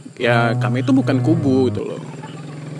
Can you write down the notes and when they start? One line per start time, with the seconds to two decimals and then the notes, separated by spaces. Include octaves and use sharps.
0.21 B2
0.95 B2
1.32 G#2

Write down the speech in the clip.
ya kami itu bukan kubu gitu loh